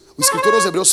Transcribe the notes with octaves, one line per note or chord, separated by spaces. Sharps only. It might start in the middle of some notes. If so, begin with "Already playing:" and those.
C5
C#5
A4
C5
C#5